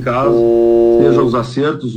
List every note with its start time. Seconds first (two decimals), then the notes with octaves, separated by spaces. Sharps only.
0.24 A#2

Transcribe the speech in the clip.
casa, seja os acertos,